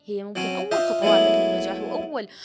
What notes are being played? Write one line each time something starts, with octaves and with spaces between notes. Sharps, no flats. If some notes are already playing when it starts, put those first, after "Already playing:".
F#3 C4 C#4
F4 C5 D#5 E5
F#3 G#3 A3 B3 E4